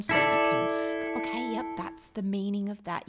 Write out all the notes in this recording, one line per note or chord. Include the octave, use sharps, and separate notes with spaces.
E4 A4 D5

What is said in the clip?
So you can go, okay, yep, that's the meaning of that.